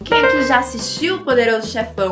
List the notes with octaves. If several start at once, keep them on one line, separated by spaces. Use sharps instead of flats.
A#4
C5